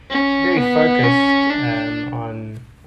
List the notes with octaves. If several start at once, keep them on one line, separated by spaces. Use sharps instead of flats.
C#4
B3
C#4
D4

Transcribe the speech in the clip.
very focused um, on